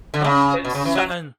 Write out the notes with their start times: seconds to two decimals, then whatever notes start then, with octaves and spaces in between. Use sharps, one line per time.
0.14 D3
0.24 C#3
0.65 B2
0.75 C#3
0.85 E3
0.95 F#3